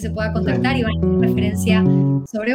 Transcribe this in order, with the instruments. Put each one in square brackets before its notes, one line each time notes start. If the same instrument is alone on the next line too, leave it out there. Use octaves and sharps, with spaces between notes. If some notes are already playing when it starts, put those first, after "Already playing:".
[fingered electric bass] E2
E2
F#3
B2
E2
E2
F#3
B2
F#2
F#2
F#3
C#3